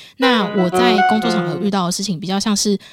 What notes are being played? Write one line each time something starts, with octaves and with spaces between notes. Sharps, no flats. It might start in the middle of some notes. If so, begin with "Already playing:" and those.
B4
G#3
E4
F#3
F#5
F3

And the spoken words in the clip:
那我在工作场合遇到的事情，比较像是